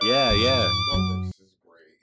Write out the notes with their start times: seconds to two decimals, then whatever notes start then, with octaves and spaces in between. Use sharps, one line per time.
0.02 D6
0.30 F2 G#2
0.92 F#2 F#3